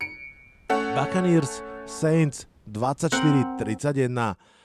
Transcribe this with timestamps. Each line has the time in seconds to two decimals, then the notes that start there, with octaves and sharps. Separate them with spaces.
0.01 C#7 D7
0.69 A3 C#4 A4 C#5 F#5
3.12 C4 A#4 F#5